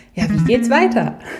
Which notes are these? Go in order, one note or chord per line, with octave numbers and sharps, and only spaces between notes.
A3
G#3
E3
C4
A#3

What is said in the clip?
Ja, wie geht's weiter?